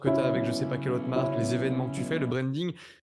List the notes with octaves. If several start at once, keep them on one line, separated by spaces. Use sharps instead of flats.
C#3 C#4 E4
F#3 B3
C#3
F#3 B3
C#3 C#4 E4
F#3 B3
C#3
F#3 B3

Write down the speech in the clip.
que tu as avec je sais pas quelle autre marque, les événements que tu fais, le branding,